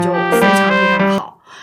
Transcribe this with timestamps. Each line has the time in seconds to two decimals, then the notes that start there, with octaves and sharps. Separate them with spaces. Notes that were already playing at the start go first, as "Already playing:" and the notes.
Already playing: F3
0.13 G4
0.32 A#3
0.41 G3 G4
0.70 C5
0.99 G3